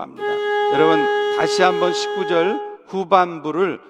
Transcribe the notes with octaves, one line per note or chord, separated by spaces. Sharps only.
G#4 G#5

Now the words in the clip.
합니다. 여러분 다시 한번 19절 후반부를